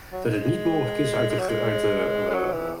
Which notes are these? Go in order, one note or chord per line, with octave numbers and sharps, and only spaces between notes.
F#3
G#3
G#3
F#3
G#3
G#3
F#3
E3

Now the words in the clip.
dat het niet mogelijk is uit de, uit de uh,